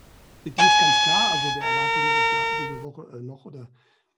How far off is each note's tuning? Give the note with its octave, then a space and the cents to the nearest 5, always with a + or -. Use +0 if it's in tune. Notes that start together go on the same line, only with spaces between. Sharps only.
G#5 +25
A#4 -30